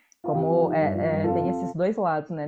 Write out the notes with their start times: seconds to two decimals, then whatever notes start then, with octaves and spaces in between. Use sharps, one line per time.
0.24 F4
0.34 C3 G4
0.49 F3
0.64 D#4
0.80 G2
0.94 F3
1.09 G2
1.24 F2 F4 A4
1.39 C3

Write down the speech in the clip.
Como é, é, tem esses dois lados, né?